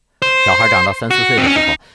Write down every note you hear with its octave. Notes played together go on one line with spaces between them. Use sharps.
C5
F#4
C4
C#4
D#4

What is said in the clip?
小孩长到三四岁的时候，